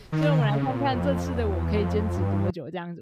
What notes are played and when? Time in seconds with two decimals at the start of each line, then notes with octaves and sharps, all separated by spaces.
0.12 D#3
0.40 C#3
0.67 A#2
0.94 F2
1.35 E2
1.76 F2
2.17 G2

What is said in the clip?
所以我们来看看这次的我可以坚持多久这样子。